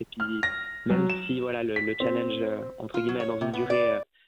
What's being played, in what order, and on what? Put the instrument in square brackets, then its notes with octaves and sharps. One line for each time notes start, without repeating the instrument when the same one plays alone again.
[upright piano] F6
A#6
F#3
E7
B6
C4
[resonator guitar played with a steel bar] F4
F#3
C#5
C3
B3
D5